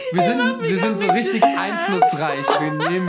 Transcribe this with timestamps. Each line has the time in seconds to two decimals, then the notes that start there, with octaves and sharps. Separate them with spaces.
0.18 F4
0.83 C#5
1.09 F#5
1.42 C#4 F5
2.02 F#5
2.48 D3 F#3 G4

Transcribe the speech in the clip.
Wir sind, wir sind so richtig einflussreich. Wir nehmen